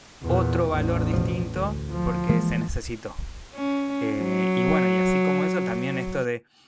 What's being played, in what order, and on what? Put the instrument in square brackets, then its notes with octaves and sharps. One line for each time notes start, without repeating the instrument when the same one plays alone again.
[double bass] E2 A#2
A1 E2
[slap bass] B2 F3
D2
[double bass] F3
[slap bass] E3 G#3 A#3
[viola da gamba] C#4
F#3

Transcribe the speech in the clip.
otro valor distinto porque se necesitó. Eh, y bueno, y así como eso, también esto de,